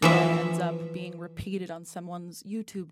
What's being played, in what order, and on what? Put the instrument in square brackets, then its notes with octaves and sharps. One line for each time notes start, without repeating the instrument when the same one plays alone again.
[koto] E3 F3 E5